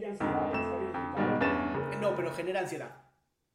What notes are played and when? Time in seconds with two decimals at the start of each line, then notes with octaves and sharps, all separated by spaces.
0.20 F2 G#2 D3 D#3
0.53 F2 A3 E7
0.94 F2
1.17 G#2 B2 D#3 G3
1.41 E2 G2 C#4 B4 A6 E7
1.75 F#1